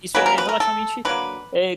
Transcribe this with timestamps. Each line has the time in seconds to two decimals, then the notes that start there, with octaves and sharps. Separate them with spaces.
0.15 C#3 F#3 A#3 B4
0.26 A#4
0.38 B4
0.49 A#4
0.60 A4
1.05 D3 F#3 A#3 B4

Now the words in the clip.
isso é relativamente é,